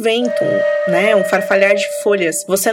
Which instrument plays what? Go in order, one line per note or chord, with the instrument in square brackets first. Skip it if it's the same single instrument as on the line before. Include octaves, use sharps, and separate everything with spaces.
[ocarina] D5 [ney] D#5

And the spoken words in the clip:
vento, né? Um farfalhar de folhas. Você